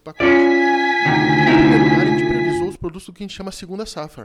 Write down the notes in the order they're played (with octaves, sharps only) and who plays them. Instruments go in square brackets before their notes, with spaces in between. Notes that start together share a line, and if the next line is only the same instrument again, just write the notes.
[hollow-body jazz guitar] C#4 D5 [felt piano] F4 [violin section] G#5 B6
[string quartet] D2 [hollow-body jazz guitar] C3 D#3
[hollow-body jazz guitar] C3 D#4 E4